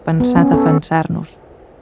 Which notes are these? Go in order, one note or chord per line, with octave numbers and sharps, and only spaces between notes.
B3
C#4
A4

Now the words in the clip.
pensar defensar-nos,